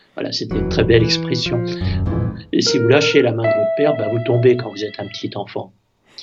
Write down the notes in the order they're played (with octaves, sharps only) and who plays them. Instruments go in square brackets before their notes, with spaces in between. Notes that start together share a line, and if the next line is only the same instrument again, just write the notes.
[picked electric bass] D#1 F2 E3 F#3
E3
F3
D#1 F#2
G#1 F2 G#2 E3
[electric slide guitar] A#4
E5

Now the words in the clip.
Voilà, c'était une très belle expression. Et si vous lâchez la main de votre père, ben vous tombez quand vous êtes un petit enfant.